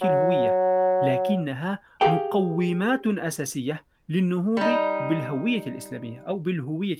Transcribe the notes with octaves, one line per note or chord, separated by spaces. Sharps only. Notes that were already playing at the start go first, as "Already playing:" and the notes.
F#3
G4 G#4 F5 G5
G3 D#4